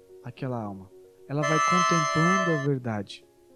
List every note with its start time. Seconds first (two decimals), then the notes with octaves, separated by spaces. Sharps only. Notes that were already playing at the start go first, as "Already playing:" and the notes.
1.42 D5 E5 C6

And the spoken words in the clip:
aquela alma. Ela vai contemplando a verdade.